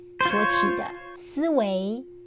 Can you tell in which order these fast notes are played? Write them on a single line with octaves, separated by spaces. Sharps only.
C5 F4 C#5